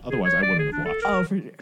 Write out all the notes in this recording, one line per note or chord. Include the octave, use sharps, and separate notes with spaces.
G#4
C#5
D5
G#4
D4
A4
A#4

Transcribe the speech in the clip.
Otherwise, I wouldn't have watched. Oh, for sure.